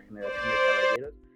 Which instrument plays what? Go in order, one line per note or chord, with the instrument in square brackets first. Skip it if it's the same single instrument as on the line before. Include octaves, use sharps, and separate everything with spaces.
[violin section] C5 D5